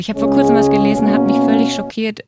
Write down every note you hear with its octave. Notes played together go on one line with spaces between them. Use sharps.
C#2 C#3 G#3 C#4
B2 A#3 C#4